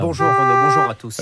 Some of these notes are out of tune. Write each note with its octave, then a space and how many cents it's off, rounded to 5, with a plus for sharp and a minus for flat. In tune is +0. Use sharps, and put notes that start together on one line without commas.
G4 +5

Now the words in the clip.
Bonjour Renaud, bonjour à tous.